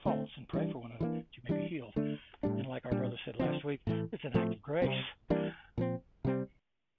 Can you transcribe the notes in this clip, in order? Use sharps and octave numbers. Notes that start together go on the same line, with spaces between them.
D3 A3 C4
E3 G3 D4
E3 G3 A#3 D4
E3 G3 D4
D3 A3 D4
A2 G3 D4
A#2 G3 D4
D3 F3 C4
A2 E3 A3
A2 F3 A3 C4
C3 G3 C4
E3 G3 A#3 D4
A#2 F3 C4
C3 G3 C4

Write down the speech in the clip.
faults and pray for one another that you may be healed. And like our brother said last week, it's an act of grace.